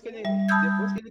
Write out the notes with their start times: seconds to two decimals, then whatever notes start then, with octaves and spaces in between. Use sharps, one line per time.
0.25 G3 E5
0.49 A5 B5 D#6 E6 G6 G#6